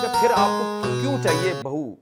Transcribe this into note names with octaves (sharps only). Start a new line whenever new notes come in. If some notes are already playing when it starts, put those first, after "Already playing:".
Already playing: B3
A#4
G#3
B2
C#3 B4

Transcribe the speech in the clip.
کہا پھر آپ کو کیوں چاہیے بہو